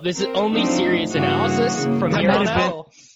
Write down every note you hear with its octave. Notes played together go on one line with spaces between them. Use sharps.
C4 A#4
F3 F#3 A3 C4 D4 D#4
G2 C#3 E3 A#3 F#4 G#4
C#3 A#3
C3 F#3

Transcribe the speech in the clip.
This is only serious analysis from here on out.